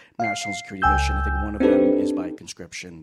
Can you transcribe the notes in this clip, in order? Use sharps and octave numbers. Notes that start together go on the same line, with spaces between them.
F5 C7
C#2 G5 G#5 E6 G6
C4 D4 D#4 G4 A4 B4